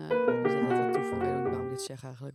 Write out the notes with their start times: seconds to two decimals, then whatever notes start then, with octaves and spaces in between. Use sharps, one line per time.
0.10 A#3 B4
0.27 B2 A#4
0.44 A#3 G4
0.61 B2
0.70 F#4
0.78 A#3
0.89 F#4
0.94 A#3 G4
1.12 F#1
1.21 F#4
1.28 A#3
1.45 F#1 G4